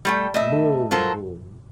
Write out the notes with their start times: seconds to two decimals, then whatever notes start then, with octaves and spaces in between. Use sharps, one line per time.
0.05 G3 A3 G5
0.34 A3 D#5 E5
0.91 F#3 F4 A4 A#4 C5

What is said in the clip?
뭐, 뭐,